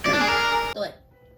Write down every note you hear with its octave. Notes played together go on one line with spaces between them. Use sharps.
D5
D4
G#4
A#4